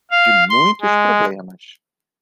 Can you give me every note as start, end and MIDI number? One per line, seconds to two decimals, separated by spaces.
0.11 0.44 77
0.50 0.71 84
0.81 1.25 56